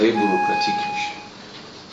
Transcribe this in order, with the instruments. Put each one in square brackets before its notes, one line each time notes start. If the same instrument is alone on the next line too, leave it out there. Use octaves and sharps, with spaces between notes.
[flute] G#5